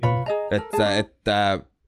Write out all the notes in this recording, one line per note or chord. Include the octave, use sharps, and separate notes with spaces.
F4 B4 C#5 B5
G#4 D#5 A#5
A4 A#4
G#4 A5
D4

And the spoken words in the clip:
et, et äh,